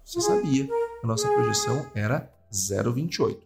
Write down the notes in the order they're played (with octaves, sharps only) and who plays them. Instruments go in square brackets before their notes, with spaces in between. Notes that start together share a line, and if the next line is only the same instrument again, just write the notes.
[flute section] F4
G#4
A#4
G#4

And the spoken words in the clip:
Você sabia que a nossa projeção era 0,28.